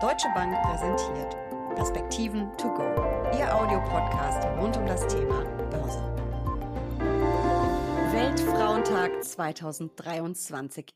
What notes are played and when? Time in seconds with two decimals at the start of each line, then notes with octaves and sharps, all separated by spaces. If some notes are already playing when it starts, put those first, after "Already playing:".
Already playing: F5 A5
0.22 G5 A#5
0.52 F5 A5
0.81 A4 C5
1.70 F4 A4
2.58 D4 F4
2.80 A#4 D5
2.98 D5
3.02 C5 E5
3.24 D5 F5
3.47 E5 G5
3.59 C6
3.68 G5 A#5
3.90 F5 A5
4.23 G5
4.35 D5 F5
4.57 C5 E5
4.79 A4 C5
5.01 G4 A#4
7.00 E4 G4
7.21 D4 F4
7.43 D4 F4
7.88 D4
7.96 E4
8.04 D4
8.17 E4
8.46 F4 A4
8.76 G4 A#4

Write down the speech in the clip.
Deutsche Bank präsentiert Perspektiven to go. Ihr Audiopodcast rund um das Thema Börse. Weltfrauentag 2023.